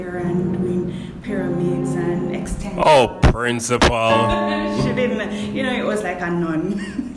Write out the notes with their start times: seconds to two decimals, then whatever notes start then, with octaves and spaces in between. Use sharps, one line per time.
0.15 F#2 C3 D#3 F#3 G3 A#3
1.26 D3 F3 F#3 G#3 C4
4.10 G#3 D5 F5 A5 C#6 G#6